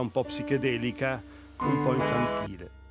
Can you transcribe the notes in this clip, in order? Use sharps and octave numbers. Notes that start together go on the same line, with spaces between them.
D4
D3 B3 C6
E3 G#3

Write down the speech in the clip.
un po' psichedelica, un po' infantile.